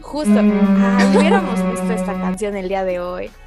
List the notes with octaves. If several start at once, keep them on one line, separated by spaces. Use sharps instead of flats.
G#3
G3
F#3
F#3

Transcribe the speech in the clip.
Justo. Ay, hubiéramos puesto esta canción el día de hoy.